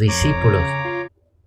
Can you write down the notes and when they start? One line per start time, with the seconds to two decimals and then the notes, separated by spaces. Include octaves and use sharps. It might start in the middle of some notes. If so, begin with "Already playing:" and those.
0.08 F2 C#5 A#5 D6
0.47 C#3
0.85 F4